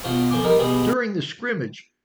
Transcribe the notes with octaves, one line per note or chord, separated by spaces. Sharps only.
B2 F4 F#4 C5
F2 C5 G#5 C6 D6
G3 D#4 A#4 D#5
B2 G3 G#3 B3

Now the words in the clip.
During the scrimmage,